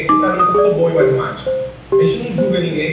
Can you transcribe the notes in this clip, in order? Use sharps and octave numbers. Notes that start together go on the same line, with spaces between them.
D#4 D6
D#6
G#4 D5
G4
C5
G4
C5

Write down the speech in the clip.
porque o cara nunca ficou bom em matemática. A gente não julga ninguém